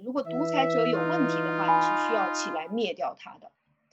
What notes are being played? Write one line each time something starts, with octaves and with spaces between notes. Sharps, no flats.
E3 E5
D#4 F4
G#5 B5